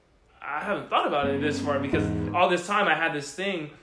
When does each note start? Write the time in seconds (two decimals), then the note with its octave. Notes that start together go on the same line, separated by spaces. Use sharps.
1.23 G2 B3 C#4
1.93 E2 G#2